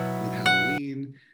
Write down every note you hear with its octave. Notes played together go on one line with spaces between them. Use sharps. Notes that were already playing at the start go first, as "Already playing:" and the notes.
Already playing: B2 F#3 B3 E4
F#5